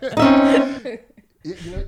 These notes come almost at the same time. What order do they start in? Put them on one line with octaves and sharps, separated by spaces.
D#4 E5 C#4 C4